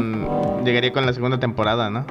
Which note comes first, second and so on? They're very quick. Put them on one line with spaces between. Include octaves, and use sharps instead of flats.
D#3 D3 G3 B3 A2